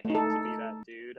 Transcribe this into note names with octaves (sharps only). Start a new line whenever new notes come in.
A3
D#4
A4